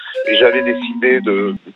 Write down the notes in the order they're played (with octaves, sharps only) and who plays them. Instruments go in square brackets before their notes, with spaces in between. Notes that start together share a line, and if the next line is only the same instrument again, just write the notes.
[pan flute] C5
C#5
[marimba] B3
A#3
G3
G3